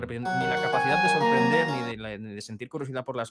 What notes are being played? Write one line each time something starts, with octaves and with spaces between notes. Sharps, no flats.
F#3 F#5
D#3
F#4
C4 G#5
F#3
D#3
A#3 A#5
F#3
F4
C#4